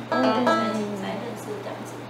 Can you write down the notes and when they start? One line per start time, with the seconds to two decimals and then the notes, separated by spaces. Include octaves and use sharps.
0.12 E4
0.23 A3
0.35 F3
0.47 E4